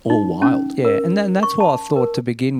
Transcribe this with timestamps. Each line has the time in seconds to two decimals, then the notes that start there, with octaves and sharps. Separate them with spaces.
0.10 D#4
0.42 C#4
0.85 A#4
1.43 C#6
1.60 A5
1.96 A#4